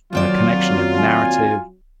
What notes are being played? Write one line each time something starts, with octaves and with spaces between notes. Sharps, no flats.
D#2 F#3 C4 F4 D5
G#5